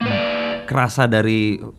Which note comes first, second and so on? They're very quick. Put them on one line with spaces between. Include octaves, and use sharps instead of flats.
A#3 B4 D5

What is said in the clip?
kerasa dari